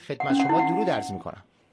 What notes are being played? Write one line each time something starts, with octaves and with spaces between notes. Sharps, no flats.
F#5
C#4
F#5
E4
F#5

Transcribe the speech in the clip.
خدمت شما درود عرض می‌کنم.